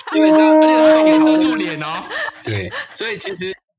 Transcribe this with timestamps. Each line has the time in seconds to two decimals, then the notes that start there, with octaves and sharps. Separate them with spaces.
0.15 D#4